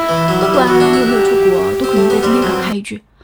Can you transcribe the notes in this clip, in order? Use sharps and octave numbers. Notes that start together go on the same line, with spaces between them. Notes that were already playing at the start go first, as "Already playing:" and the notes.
Already playing: E4
E3
F#3
G3
F#3
E3 F#4
D4
E4
G4
C4 G4
A3
B3
G3 C4
F#3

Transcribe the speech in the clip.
不管你有没有出国，都可能在今天感慨一句